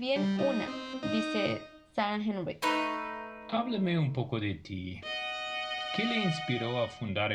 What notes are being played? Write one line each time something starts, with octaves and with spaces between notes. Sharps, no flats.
G3
D#4
C4
D#4
A3 D#4 B4
D#5 F#5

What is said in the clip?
bien una, dice Sarah Henry. Hábleme un poco de ti. ¿Qué le inspiró a fundar